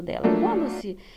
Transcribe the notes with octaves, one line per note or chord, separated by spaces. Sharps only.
F3 F#3 A3 A#3 D4